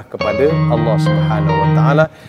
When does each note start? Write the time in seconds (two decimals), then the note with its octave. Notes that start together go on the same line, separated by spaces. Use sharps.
0.20 F2 C#5
0.49 D#3
0.77 D#3
1.06 F2 C5
1.35 D#3
1.49 A#4
1.64 D#3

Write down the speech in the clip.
kepada Allah Subhanahu Wa Taala.